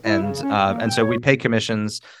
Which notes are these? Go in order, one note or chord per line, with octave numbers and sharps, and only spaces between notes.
E4
C#3
C#4
G#2
A#3
G5
C#5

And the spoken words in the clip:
And uh, and so we pay commissions